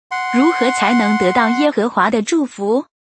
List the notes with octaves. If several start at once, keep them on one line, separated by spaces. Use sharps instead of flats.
F#5 C6